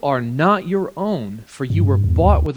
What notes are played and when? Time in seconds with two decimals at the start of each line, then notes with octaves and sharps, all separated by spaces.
1.70 G2
2.04 E2
2.21 D2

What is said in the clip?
are not your own, for you were bought with